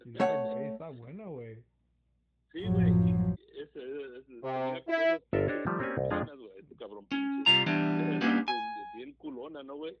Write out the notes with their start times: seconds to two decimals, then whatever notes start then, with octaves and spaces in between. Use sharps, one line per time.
0.20 A3 C#5 F#5
2.59 A1 F#2 F3 F#3
4.43 C3
4.88 E4
5.33 G1 F4 A4 A#4 E5 F5
5.48 D4 G4 A4 C5 C#5 D#5
5.67 D#3 F3 G3 A3
5.79 A#3 C4 C#4 G4 D5 G#5
5.98 C2
6.10 F2 F3 G#3 D4 G#4 F5
7.12 C#4
7.46 C3 G3 F4 A#5
7.66 E3 G3 B3 D4
8.21 G3 A#3 B3 C#4 D4
8.48 G#5